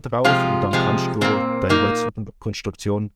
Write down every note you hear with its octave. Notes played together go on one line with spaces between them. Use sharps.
C3 F3 G#3 F4
C3 F3 G#3
A#2 A#3 C4
A#2 A#3 D#4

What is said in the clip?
drauf und dann kannst du deine Holzkonstruktion